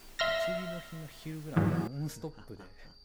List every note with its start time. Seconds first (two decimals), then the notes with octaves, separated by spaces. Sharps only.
0.19 E5 C6 F6 A#6
1.56 E2 G#2 E3 F#3